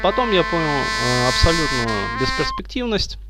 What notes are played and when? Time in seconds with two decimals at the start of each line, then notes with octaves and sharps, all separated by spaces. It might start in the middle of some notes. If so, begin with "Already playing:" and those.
Already playing: A3
0.11 C6
1.86 A#3 C6
1.94 C#6
2.01 C6
2.16 C4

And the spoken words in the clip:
Потом я понял а, абсолютную бесперспективность